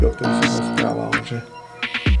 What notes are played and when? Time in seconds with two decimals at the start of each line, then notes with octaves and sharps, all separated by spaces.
0.24 A#1